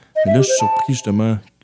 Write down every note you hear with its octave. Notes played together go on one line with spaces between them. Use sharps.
D#5
E5
G4
C5
A5